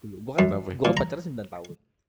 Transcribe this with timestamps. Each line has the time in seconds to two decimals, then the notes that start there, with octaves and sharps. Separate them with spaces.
0.39 F#2
0.85 A#2
0.97 A#5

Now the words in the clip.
dulu gua kan Kenapa ya? gua kan pacaran 9 tahun